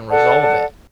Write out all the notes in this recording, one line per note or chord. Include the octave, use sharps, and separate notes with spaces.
A4 D5 F#5 A5